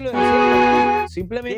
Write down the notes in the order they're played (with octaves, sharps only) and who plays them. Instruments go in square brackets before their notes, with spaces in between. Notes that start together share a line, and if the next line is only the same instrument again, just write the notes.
[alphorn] B3 [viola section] F#4 G#4 [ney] G#5